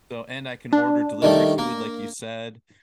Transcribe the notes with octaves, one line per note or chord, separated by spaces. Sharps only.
D4
D#3 G3 A3
A#3